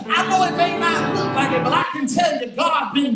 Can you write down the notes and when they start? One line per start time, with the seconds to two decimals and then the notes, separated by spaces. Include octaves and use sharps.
0.05 A3
0.17 D3
0.29 D3
0.41 E3
0.53 G3
0.76 A3
0.93 D3
1.00 E3
1.13 C3
1.24 D3
1.37 E3
1.48 E3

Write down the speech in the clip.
I know it may not look like it, but I can tell you God's been